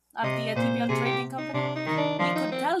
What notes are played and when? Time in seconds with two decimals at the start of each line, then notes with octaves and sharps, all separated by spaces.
0.23 C3 D#5
0.56 A#2 C5
0.89 C3 G#4
1.05 G4
1.38 D#4
1.54 C3 D4
1.75 D#4
1.87 D#3
1.97 D4
2.19 F3 D4
2.35 D#4
2.52 C4